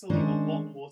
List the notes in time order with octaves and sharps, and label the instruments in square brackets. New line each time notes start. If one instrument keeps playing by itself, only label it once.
[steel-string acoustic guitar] D#3 G#3 C#4 D4 C5